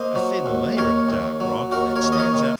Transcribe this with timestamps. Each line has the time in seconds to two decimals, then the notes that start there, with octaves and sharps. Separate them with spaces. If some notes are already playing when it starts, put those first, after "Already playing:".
Already playing: A#3 C5 D#5
0.15 F#3
0.46 D#2
0.77 D#2 A#4 C#5
1.09 D#2
1.40 F#3
1.72 D#2 F#4 A#4
1.96 A#4 C#5
2.04 D#2
2.12 D#5
2.19 A#4 C#5
2.34 D#3